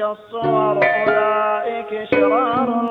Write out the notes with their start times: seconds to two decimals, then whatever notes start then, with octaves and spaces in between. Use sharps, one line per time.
0.42 D3 F#4 F5
0.81 D#5 F5 A6 B6 C#7 D7
1.06 G#4 E5 F5 F6
2.12 D4 B4 C#7 D#7
2.53 A#3 B3